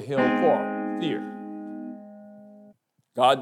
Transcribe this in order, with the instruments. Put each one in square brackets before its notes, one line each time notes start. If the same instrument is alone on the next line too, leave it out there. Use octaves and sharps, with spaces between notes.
[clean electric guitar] G#3 C4 [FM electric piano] B3 D#4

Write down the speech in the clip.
hell for fear. God